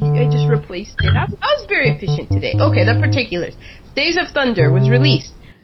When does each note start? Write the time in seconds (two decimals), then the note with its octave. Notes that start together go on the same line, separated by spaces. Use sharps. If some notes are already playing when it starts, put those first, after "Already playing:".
0.02 D3
1.85 D3
2.08 D3
2.30 G2
2.53 G#2
4.59 C3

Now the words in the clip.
I just replaced it. I, I was very efficient today. Okay, the particulars. Days of Thunder was released